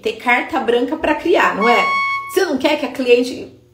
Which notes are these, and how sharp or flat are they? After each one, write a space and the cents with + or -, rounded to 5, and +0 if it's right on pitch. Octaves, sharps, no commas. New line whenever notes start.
C#6 -5